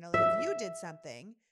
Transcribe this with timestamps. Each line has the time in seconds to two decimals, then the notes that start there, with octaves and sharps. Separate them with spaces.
0.14 E5